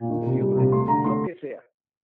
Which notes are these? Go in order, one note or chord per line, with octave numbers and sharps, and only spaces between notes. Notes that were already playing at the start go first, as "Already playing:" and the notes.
Already playing: A#2
D#3
C3
G3
C3
A3 C6
D3 A#5
A3 C6